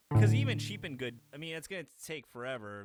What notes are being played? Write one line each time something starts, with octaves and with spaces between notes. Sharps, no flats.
A2 D3